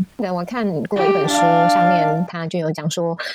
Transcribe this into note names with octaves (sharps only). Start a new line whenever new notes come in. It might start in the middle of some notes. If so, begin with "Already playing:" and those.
G4
D4 F5